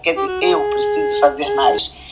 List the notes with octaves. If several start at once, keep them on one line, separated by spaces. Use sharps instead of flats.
G4
F#4
G#4
G#4